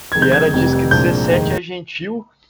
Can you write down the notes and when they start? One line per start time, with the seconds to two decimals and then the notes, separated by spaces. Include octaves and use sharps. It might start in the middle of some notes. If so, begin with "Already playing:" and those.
0.12 F1 F2 D#3 G#3 G#6
0.22 G6
0.32 G#6
0.53 F1 F2 C3 G3
0.91 C2 A#2 F3 G#3 D4 G6
1.30 F1 D#2 D#3 G#3